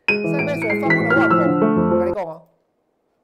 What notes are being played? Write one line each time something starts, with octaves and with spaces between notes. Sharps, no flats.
G#3 D#7
E3
A2 D7
A2
C#7
G#3 C7
E3
B6
A2
F6
A2
F6
F3 E6
D3
A3
F2
F3